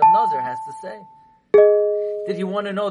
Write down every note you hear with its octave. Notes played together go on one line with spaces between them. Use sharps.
A5
G#4 D#5